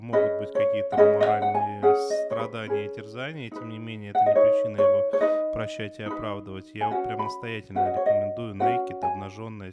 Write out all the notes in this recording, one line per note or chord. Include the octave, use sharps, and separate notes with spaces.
C#4 G#4 B4 D#5
C#5
F#5
C#4 G#4 B4 D#5
D#5
F#5
F#5
G#5
C#4 G#4 B4 F#5
D#5
C#5
B4
C#4 G#4 B4
D#4 B4
F#5
D#5
D#4 B4 C#5
C#5
C#5
D#4 B4 D#5
D#4 B4
G#5
C#4 F#4 B4 F#5
B5
C#4 F#4 B4 F#5
D#5
C#5
D#5
C#4 F#4 B4 F#5
G#5